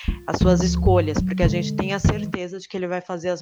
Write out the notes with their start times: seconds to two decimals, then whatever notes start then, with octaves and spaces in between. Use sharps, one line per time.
0.08 F4
0.41 D2 F3
0.86 G2
1.18 F#3
1.42 D3 G#3
2.04 E3 G#3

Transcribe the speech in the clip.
as suas escolhas, porque a gente tem a certeza de que ele vai fazer as